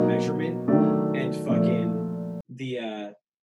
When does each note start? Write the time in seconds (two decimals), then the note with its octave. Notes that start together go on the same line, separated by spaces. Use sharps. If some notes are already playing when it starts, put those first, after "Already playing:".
Already playing: B2 F#3 A#3 D#4 D#5
0.68 D#3 F#3 A3 D4 D5
1.49 A#2 F3 A3